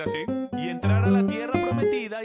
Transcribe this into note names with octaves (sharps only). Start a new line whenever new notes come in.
A#4
C4
B3
G2
G3
D4
F4
A#2
G#4